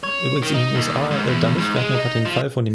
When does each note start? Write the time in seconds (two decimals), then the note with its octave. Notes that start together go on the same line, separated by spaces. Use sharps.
0.03 C#5
0.42 D#3
0.54 D#4
0.75 D#2
1.11 G#2
1.28 E2
1.58 G#2
1.76 G#3
1.95 D#4
2.25 F3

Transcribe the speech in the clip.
übrigens in den USA äh, da nicht, wir hatten ja gerade den Fall von dem